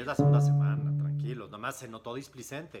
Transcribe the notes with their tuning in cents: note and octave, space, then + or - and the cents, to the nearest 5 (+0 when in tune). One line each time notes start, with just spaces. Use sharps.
D3 -45
D3 -25